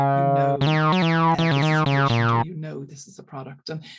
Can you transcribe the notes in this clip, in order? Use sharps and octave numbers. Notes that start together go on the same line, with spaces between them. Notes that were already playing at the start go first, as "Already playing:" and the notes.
Already playing: C#3
C#3
D#3
F#3
E3
E3
C#3
D#3
C#3
A#2